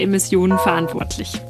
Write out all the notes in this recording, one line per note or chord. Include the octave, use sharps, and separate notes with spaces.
B4 E5 A#5 C#6 F#6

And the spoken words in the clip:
Emissionen verantwortlich.